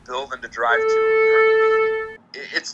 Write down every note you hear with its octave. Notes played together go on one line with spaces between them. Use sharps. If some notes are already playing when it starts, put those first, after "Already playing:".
A4